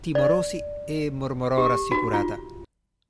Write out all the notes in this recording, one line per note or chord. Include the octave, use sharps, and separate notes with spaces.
D5
G4
F#4
F4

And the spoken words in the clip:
timorosi e mormorò rassicurata.